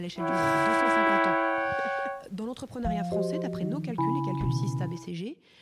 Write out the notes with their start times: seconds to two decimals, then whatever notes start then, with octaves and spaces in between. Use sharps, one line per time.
0.19 E4 C#5 F#5 G5
2.85 F3 F5
3.12 F#4 G4 C5 D#5
3.62 D#3
3.98 C#3 E4 G#5 B5
4.40 B2 D#3